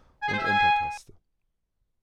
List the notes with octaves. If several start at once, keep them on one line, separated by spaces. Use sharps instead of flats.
G#5
G#4
C5
E5
G#5